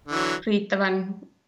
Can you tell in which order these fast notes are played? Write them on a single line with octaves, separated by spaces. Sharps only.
D3 E3 F#3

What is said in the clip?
riittävän